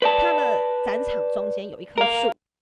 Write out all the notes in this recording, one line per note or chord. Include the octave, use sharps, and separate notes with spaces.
B4 D5 A5
A#4 F5